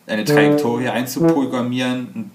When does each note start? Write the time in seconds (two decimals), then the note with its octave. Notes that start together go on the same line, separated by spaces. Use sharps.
0.26 D3
1.20 E3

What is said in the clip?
eine Trajektorie einzuprogrammieren,